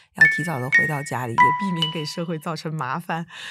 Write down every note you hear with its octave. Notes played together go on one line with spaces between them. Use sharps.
A6 C#7
A#6 C#7
B5 B6
F#7